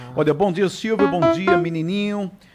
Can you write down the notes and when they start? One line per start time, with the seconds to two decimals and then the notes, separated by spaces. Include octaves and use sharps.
0.99 C#4
1.22 E4
1.47 F4